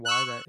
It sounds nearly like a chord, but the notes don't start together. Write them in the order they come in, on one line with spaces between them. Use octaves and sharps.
F#6 E6 C#6